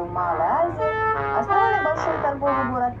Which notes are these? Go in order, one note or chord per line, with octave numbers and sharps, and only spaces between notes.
F2
A4
C#3
G4
B1
C3